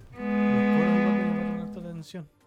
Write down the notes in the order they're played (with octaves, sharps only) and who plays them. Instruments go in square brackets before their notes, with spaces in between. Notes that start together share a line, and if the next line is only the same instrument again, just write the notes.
[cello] G#3 B3